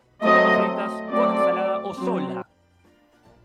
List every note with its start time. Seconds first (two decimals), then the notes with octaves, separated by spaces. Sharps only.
0.23 F#3 A3 C4 D#5
1.09 F#3 A3 C4 D5
1.96 F#3 C4